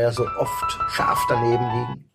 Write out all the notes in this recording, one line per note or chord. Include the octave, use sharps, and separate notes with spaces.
D6
E6
B5
E6
E6
C#6
B5
G#5
F#5
A5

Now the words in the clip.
ja so oft scharf daneben liegen.